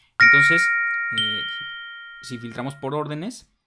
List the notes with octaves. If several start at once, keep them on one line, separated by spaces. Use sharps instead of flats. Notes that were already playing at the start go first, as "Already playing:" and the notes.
F6 A#6 C#7 D7
G7